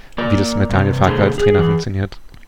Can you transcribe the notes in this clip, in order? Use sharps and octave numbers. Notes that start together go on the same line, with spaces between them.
A#3 A#4 D5
G2 C3
B2 D3 A3 C4 G#4
G#4
E3 G#4